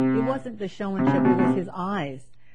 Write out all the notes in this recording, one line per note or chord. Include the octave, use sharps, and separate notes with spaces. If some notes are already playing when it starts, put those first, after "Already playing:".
Already playing: C3
C3
C#3
C3
B2
B2
C3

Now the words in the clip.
It wasn't the showmanship. It was his eyes.